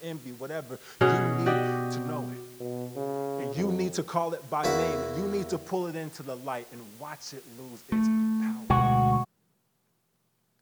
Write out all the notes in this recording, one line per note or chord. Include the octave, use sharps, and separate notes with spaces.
B2 C#4 F#4 G#4
F#4 G4 D5 D#5
B2
C#3
F2
E2 A#3 E4 F#4 E5
A3
D2 B2 G#3 F#4